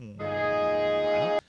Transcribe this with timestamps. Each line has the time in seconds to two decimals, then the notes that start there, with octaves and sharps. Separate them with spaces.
0.20 A#2 G#3 D#4 G#4